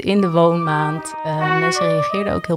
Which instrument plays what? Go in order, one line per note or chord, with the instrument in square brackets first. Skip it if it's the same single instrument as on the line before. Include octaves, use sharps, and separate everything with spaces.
[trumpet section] D6
G4
D#4
F#4
D5
D#5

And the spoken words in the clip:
in de woonmaand. Uh, mensen reageerden ook heel